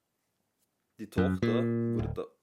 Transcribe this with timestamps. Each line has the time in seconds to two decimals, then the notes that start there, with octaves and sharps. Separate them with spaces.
1.18 F#2
1.43 A#2
1.99 D1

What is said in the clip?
Die Tochter wurde da,